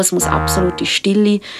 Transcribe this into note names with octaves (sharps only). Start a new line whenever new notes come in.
D#2 D#3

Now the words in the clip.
Es muss absolute Stille